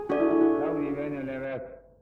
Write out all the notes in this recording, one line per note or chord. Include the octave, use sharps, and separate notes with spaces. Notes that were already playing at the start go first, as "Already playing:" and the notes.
Already playing: G#4
D4 F#4 A4 D5
E4
E4
F#4